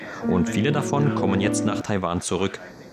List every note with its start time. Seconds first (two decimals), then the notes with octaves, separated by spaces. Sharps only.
0.23 A#3
0.47 A2
0.72 F#3
0.96 A2
1.19 B3
1.44 D4